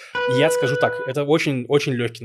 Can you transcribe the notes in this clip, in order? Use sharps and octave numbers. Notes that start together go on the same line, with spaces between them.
B4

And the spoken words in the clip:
я скажу так, это очень-очень легкий.